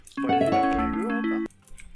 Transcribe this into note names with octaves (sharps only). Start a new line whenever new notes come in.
C#4
A4 F#5
E5
E4 C#5 F#5
C#4
A3
A3
C#4
E4